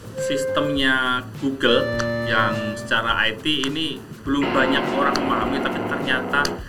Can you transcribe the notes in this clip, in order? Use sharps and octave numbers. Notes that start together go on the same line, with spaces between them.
C5
A#2 D5
A#2 F#3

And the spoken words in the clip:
sistemnya Google yang secara IT ini belum banyak orang memahami tapi ternyata